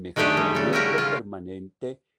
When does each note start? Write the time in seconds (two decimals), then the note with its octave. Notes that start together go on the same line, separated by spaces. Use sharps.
0.16 D#3 G#3 A3 D4 G4 G#4
0.37 G3
0.55 C#3 A4
0.73 C#4 E4 F#4 G4 A#4
0.98 F4